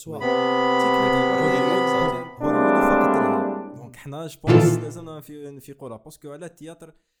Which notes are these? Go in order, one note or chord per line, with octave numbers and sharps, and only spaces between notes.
C3 B3 B5
A2 G3 G#3 A#3 C4 D4
A#2 D#3 E3 F4 A4